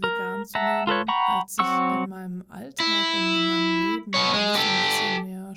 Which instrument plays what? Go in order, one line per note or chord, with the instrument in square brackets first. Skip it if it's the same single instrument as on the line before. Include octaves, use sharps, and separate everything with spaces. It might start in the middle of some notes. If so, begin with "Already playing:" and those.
[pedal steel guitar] A#4
E5 F#5 A5 A#5
F4 A4 B4 C#5
F#5 G5 A#5 B5 C#6
F#3 C4 F#5 C#6 E6
[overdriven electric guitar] E4
B3 C#5
G#3
G4 A4